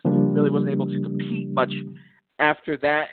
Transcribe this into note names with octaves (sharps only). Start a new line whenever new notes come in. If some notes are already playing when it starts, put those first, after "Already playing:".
C#3 F3 G3 A#3 D4 G4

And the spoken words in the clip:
He really wasn't able to compete much after that.